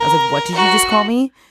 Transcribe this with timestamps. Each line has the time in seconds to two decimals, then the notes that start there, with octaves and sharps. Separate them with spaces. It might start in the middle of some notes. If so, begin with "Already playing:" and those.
Already playing: A#4
0.55 F#4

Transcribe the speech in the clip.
I was like, what did you just call me?